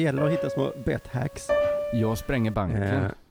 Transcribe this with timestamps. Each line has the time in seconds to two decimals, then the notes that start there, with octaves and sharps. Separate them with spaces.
0.17 C#5
1.49 D5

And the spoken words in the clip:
gäller att hitta små bet hacks. Jag spränger banken Eh.